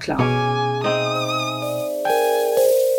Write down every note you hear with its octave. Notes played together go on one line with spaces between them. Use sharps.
B2 C#4 G#4 G#5 D6
C4 D#4 D#6
G5 G#5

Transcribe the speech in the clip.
klar.